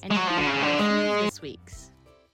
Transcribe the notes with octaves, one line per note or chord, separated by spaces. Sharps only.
G#3
F#3
F3
D3
C#3
D3
G#3